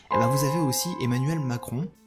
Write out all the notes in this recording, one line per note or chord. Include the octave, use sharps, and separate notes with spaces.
C5 G#5 B5 C6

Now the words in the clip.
Et ben vous avez aussi Emmanuel Macron,